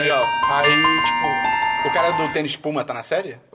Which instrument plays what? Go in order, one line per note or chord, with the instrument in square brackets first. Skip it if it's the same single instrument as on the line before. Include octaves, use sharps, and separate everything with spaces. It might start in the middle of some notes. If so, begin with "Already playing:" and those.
Already playing: [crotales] G6 D7 F7
[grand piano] A#5
C6
[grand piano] D6 [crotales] A6 C7 F7
[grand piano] C6
C6
A#5
G5
A5
A#5
A5
A#5
A5
C6
A5